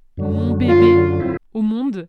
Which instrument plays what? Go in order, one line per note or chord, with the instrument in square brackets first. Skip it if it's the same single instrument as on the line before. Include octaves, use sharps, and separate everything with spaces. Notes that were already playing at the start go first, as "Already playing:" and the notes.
[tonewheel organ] F#2 D3 F#3
[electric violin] F4
[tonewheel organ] C4 E4